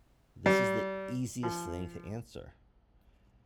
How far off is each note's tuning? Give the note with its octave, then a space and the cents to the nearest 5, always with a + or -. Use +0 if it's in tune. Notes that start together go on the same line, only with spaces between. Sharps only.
G3 -30
F3 -25